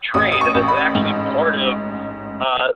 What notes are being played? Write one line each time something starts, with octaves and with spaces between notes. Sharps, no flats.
A1 D#6
D#6
C#6
A1
B5
G#2